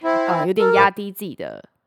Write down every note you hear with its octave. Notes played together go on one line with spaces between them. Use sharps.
C4 E4
A4 A#4
G#2 F3 D6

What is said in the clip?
呃，有点压低自己的